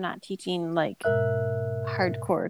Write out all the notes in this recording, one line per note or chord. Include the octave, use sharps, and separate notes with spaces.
G#2 B2 A#4 E5 F#6